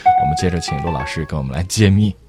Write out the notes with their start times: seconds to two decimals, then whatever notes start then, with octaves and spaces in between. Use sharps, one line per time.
0.06 F#5
0.18 F#5
0.38 G#4
0.68 G4
0.87 A5
0.99 C#5